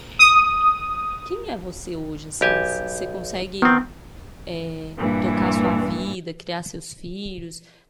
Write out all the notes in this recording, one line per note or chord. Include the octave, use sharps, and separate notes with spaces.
D#6
B1 G4 G#5
D#3 B3 C4
G2 A#2 E3